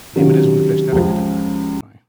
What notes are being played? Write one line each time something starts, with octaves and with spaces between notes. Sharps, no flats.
C3 D#3 F#3 C#4 F4
C#2 C#3 F3